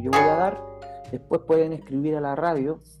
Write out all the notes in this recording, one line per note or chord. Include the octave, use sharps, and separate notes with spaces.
G3 C#4 F#4 G#4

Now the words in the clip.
yo voy a dar, después pueden escribir a la radio